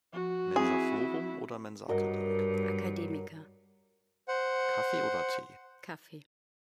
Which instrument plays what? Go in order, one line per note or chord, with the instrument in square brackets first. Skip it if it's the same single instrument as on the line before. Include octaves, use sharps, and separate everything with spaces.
[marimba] F3 [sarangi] F#4
[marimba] C4 [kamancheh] E4 [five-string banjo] G#4
[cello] G2 [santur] F#3 A#4 D#5
[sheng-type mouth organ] C5 F#5